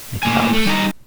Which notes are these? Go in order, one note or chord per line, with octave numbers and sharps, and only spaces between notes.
A2 A#3 G#5
A3
G3 D#4 G4 D#5 F5 A#5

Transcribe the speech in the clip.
Nikolaus?